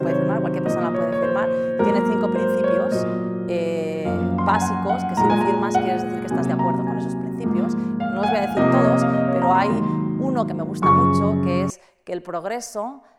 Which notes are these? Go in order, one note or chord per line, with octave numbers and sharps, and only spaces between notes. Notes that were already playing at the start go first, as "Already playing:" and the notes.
Already playing: C3 D#3 F#3 C5
C#5
A#2 F3 A#3 D#5
C#5
C#5
C5
G#2 F#3 A#3 A#4
C5
C#5
A#2 F#3 A#3 D#5
F#2 F3 A#3 F5
C6
A#5
G#5
F#5
F#5
A#2 G#3 A#5
G#5
A#5
F#5
C3 F#3 A#3 G#5
A#5
G#5
G#2 F3 A#3
F5
G#5
F#5
C3 F3 A#3 D#5
C#5
D#5
F5
D#5
C#5
A#5
C6
G#2 D#3 F#3 A#3
F#2 C#3 F3 C#6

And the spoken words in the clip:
puede firmar, cualquier persona la puede firmar, y tiene cinco principios eh, básicos que si lo firmas quieres decir que estás de acuerdo con esos principios. No los voy a decir todos, pero hay uno que me gusta mucho, que es que el progreso